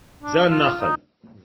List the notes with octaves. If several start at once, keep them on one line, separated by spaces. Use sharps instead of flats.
D4
F4
D#4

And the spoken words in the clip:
זה הנחל.